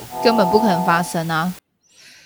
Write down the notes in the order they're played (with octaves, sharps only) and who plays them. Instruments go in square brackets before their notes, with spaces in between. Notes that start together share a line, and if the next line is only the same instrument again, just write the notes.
[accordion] C3 F3 B3